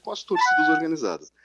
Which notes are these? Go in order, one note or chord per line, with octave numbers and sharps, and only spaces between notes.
A5
B5
F#5